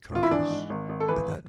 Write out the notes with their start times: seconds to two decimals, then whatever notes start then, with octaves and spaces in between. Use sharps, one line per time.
0.12 G#1 F4
0.23 E4
0.31 E3 D4
0.50 G#2
0.70 G#1
0.89 G#1
1.00 A4
1.08 E3 B4